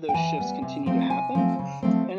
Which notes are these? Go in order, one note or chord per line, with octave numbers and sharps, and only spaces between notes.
G5
E3 G#5
G3 B3
C3
F3 A3 C4
C3 G#5
F3 A3 C4
C#3
F3 A3 C4